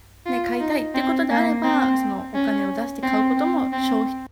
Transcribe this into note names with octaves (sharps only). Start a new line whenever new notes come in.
F4
D#4
C4
A#3
C4
C#4
C4
C4
C4